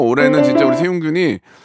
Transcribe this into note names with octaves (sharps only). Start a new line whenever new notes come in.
C4
D4
E4